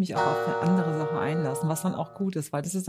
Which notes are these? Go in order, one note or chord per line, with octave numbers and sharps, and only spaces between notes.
A#2 F#4 A#4 G5 A#5 F#6